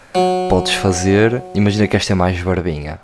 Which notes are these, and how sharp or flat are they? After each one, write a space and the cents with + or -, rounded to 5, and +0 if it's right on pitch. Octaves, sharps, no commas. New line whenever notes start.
F#3 -20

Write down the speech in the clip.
Podes fazer, imagina que esta é mais barbinha.